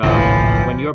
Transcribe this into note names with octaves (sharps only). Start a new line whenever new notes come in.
D1 A#1 A2 C3 E3 F3